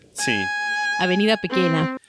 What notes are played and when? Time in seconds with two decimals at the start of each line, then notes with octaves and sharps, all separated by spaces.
0.20 G#5
1.50 C4